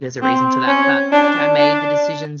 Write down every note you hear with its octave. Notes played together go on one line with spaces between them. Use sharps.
C4
C#4
D4
D4